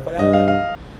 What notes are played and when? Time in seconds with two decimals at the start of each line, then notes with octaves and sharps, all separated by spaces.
0.19 G2 D#5
0.33 F5
0.48 F5